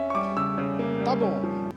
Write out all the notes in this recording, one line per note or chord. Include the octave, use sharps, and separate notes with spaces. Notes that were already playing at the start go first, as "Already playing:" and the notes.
Already playing: C#4 E5
C#6
G3 D6
C#3 E6
C#3
A#3
G3
C#4
F3